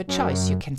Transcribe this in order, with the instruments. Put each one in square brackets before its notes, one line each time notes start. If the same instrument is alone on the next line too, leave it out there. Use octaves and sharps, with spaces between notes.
[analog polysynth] F#2